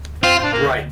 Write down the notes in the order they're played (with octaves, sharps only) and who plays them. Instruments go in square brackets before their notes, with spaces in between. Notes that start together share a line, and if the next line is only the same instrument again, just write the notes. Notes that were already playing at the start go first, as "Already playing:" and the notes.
[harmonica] C4 [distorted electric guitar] F4
[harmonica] D4
A#3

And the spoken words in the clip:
Right,